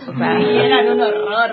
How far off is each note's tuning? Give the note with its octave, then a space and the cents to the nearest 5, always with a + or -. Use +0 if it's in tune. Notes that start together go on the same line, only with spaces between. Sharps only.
G#4 +25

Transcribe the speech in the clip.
O sea, Y eran un horror.